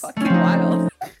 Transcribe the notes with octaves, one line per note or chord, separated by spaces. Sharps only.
F3 A3 C4 C#4 D#4